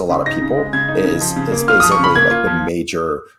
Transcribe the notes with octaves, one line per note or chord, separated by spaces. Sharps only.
C#3
D#4 A#6
C#3
G#3
C#3 G#6
D#4
C#3
F3
C#3
A#3
F4 F6
F3 D#6
C#6
C#3 B5
A#3 G#6
F4
F3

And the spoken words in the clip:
a lot of people is is basically like the major